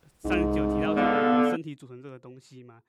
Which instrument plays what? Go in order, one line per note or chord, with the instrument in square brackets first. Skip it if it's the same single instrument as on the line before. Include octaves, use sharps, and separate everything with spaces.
[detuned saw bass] C2 [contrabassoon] G#2
[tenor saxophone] D3 [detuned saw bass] B3 [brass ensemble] A4 F5